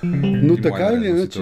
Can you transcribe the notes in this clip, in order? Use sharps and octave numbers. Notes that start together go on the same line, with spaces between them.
F3
C#3
G3
B2